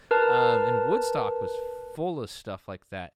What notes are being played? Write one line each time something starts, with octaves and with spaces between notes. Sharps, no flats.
A#4 B4 A5